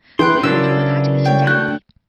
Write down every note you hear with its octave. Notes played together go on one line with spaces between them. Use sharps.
E3 B3 G5 C6 F#6 G6 D7
C#3 F#3 C#4 D4 F#4 A#4 E6
C#5 G5
A3 D4 F#4 A4 G5 F#6 G6